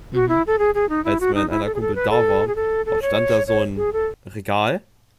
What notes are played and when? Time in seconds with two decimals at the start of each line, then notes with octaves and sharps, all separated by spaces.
0.14 F#4
0.29 E4
0.47 A4
0.59 G#4
0.75 G#4
0.89 D#4
1.04 E4
1.20 F#4
1.34 D#4
1.50 E4
1.65 A4
1.75 G#4
1.81 A4
1.95 B4
2.10 A4
2.47 G#4
2.55 A4
2.86 A4
3.02 C#5
3.47 C#5
3.77 G#4
3.93 A4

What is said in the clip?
Mhm. als mein einer Kumpel da war, stand da so ein Regal